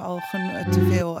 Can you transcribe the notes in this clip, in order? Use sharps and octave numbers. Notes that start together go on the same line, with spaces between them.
G5 A5
G2 F3 F#4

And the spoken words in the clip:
al te veel